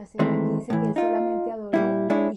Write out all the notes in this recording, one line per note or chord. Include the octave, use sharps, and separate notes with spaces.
D#3 E3 G#3 A3 C4
A2 E3
D#4 F4
A#2 G3 E4
G#3 D4 E4 C#5